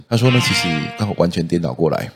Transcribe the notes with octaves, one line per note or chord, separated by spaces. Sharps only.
D3
C4
F3
D4
A#3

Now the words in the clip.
他说呢，其实刚好完全颠倒过来。